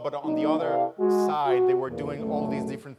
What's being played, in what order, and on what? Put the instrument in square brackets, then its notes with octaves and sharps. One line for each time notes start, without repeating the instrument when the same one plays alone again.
[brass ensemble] F#3 A#3 D4 D#4
C3 E4 G4 A4 D5 F5
G#3 F#4
F#4
E2 A#2
C#2 F#2 B2 A3